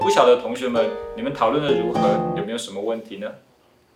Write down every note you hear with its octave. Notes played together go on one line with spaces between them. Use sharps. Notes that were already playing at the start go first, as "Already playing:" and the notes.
A5
G#4 A#4 D5 D#5 F#5
F3 F4 G#4
D2 E3 F3 D#5 G5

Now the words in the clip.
不晓得同学们你们讨论的如何，有没有什么问题呢？